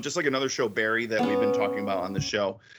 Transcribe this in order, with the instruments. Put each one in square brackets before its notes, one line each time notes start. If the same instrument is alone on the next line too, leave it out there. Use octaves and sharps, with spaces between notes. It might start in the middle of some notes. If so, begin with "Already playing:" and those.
[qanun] B3 C#4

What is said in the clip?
just like another show, Barry, that we've been talking about on the show,